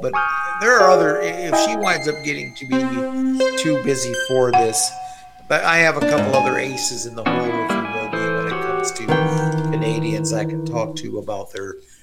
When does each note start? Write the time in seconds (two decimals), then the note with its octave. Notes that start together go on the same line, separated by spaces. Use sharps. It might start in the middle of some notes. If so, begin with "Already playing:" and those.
0.14 G#5 C#6 D#6 F6 G6
0.80 F#4 G#4 D5 F5
1.52 E4 D#5 G5 G#5
1.83 C7
2.72 C4
3.40 C5
4.14 G6
4.53 F#5
6.01 D4
6.18 G#2
6.33 G#5
7.26 E3 B3 C#4 D4 F#4
7.44 E4
7.69 G3 A#3 E4
7.85 G#5
8.13 E3 A4 C5
8.51 F#4 G4 C#5
9.08 D#3 E3 G5